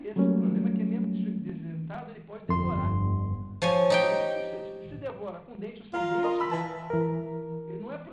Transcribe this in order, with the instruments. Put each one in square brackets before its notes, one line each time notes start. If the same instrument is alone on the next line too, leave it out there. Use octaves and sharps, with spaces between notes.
[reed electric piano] F#3 G3 A3 A#3 C#4
[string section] G1 [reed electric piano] F2 C6
[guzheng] F3 C#5 G#5
D#4 G4 G5
[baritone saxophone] F4 [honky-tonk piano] F5 A#5
[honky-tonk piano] A#4 D#5 C6
B5 E6 B6
[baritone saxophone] E3 [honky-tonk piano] A5
[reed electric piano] E3 A#4